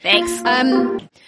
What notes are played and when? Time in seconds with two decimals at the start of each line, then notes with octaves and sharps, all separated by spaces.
0.13 A#2 F4
0.44 G#3 D#4 F4 G4 A#4
0.72 G4
0.76 A#2 F4